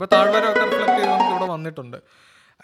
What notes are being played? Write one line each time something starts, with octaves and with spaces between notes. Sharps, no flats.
D#5
B4
B4
C#5
F#5
G#5
A#5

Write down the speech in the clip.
ഇപ്പോൾ താഴ്വാരമൊക്കെ റിഫ്ലക്ട് ചെയ്ത് നമുക്ക് ഇവിടെ വന്നിട്ടുണ്ട്.